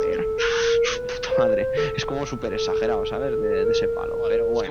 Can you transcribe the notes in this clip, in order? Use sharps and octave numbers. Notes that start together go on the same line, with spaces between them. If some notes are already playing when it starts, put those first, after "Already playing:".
Already playing: A4
A#4
B4
C5
A4
A4
A#4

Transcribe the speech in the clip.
Joder, puta madre. Es como súper exagerado, ¿sabes? De, de ese palo. Pero Es bueno.